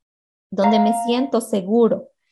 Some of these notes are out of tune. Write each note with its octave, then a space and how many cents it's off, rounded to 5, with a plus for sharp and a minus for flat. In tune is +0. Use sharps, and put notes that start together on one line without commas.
F5 +0 A#5 -5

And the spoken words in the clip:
donde me siento seguro.